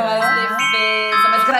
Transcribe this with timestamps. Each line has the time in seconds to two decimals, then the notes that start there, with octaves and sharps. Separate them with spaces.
0.19 A5 C6 E6 G6 B6
0.58 C6 C#7 D#7 F7 G7
1.12 C6 D#6 E6 G#6 A6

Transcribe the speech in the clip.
Mais né? leveza, mais Total.